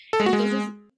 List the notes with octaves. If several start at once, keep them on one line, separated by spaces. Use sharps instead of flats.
A4
G#3
F#4
G#3